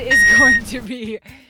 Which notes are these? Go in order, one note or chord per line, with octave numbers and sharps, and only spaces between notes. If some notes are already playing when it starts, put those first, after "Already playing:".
A#6